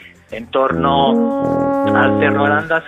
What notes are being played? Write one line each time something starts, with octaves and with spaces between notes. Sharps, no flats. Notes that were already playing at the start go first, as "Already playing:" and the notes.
E2
A#3 C#4
E1
G#2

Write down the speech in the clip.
en torno al Cerro Aranda,